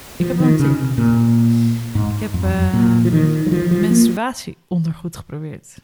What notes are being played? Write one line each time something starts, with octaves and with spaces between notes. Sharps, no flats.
F3
D#3
C#3
C3
A#2
G#2
F2
F#2
A#2
F3
D#3
F#3
F3
F3
A#3